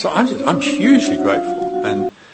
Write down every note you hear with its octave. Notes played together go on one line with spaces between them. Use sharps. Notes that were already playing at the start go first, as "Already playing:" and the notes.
Already playing: G#3
C4 C5
C4 E4
C#4 C#5
G#3 D4 D5
E4 E5
C4 E4
F#4 F#5
F#5
F#3 F4 F5
F#4 F#5
B3 D4 F4
F#4 F#5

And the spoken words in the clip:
So I'm just, I'm hugely grateful. And,